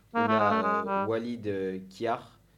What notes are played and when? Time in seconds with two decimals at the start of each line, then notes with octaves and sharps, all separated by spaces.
0.15 A#3
0.28 A3
0.39 G#3
0.51 A3
0.63 G#3
0.86 G3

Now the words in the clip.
on a euh, Walid euh, Kiar